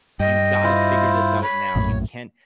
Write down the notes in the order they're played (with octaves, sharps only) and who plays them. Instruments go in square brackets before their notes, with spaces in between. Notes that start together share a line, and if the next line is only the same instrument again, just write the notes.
[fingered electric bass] G2 [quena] D#5 [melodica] G5
[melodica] E4 F4 C5
[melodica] C#5 [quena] B5
[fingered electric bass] A#1 F#2 A2